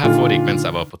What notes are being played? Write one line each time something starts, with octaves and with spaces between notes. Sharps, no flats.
A#2 D3 D#3 F4